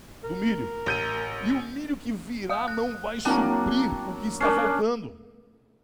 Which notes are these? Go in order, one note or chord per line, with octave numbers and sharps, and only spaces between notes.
A#4
A1 G6 D#7
F5 D#6
F#6
F#3 A#3 C4 D4 G5
C#4 D4 A#4 D5 C7